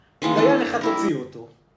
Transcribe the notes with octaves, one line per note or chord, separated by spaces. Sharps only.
D#3 E3 G#3 A#3
D4 A4
G3 E4 A#4